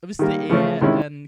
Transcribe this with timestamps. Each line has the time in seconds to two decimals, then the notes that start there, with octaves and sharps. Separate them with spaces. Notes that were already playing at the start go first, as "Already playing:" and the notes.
0.19 D#3 G3 A#3
0.50 C#3 F3 A3 C#4
0.81 C3 D#3 G#3 C#4 E4